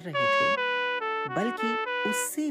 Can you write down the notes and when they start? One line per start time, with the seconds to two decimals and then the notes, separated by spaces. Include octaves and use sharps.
0.15 C#5
0.57 B4
1.00 A4
1.29 F#4
1.58 A4
1.86 B4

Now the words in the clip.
रहे थे, बल्कि उससे